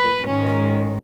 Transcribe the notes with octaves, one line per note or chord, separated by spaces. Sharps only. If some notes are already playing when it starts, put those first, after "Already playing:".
Already playing: B4
G#2 D#3 G#3 C#4